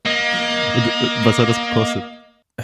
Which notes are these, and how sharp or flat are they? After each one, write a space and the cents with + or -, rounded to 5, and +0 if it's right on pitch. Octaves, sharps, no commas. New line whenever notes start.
A#3 +25 D#5 +0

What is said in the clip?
Und äh, was hat das gekostet?